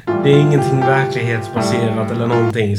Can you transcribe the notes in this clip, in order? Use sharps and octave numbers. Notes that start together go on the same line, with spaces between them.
A2 E3 G3 F4
F4
G4
G4
A2 G3
F4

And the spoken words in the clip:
det är ingenting verklighetsbaserat eller någonting.